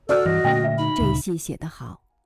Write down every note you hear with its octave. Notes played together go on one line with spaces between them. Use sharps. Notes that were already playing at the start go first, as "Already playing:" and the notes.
F#4 A4 D5 F6
G2 E3 D#5
A#2 D3 A3 G5 A#6
E5
D#4 B5
D2 A#2 C#3